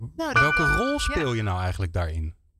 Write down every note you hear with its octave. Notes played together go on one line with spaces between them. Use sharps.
D6 F#6 D7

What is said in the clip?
nou, dat, welke rol speel je nou eigenlijk daarin?